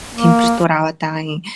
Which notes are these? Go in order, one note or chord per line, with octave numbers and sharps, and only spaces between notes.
A#3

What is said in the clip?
температур аваад байгаа юм.